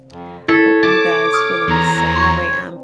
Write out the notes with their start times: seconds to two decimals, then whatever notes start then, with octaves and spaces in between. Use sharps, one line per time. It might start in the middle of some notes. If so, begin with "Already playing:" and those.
0.11 F2
0.48 E4 A4 C#5
0.83 A5 D6
1.33 C#6 D#6 F6
1.67 E2 A#5
2.16 C6 C#6 G#6